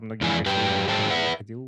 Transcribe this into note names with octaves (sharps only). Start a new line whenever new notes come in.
F2 E3 G#3 G#5
F#2 G4 B4 G5
G#2 F#3 G#4 C5 G5 A5
B4 E5 F#5